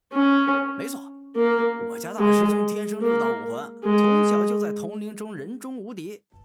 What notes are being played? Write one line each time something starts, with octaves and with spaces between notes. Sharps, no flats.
C#4
A#3
G#3
A#3
G#3